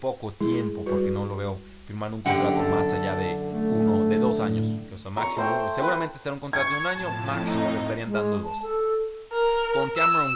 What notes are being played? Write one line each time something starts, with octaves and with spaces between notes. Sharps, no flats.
G#3 E4
G3 F#4 B4
F#2 D3 G4 F#5
A4
A3
A2
A#5 C#6
A3 C5 G5
B4 G5
C#6 G#6
F2 A2 A5
D#4
G#3
A5
A4
A#4
E6